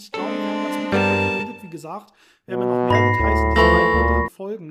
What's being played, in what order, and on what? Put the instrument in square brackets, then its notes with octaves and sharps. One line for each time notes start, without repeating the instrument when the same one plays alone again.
[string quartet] G#3 C4 D4 [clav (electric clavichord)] A4
[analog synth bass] G2 [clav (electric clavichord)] G3 B3 [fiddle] A#4 A5
[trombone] B2
[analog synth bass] G#2 [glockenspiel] B5 A#6 C7
[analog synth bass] D2 [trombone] A2
[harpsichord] E3 A3 [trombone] F3 [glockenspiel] B5 C#6 A#6
[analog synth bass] D2 [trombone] A#2